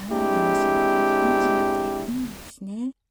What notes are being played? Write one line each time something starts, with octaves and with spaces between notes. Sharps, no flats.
G#3 C4 D4 E4 G4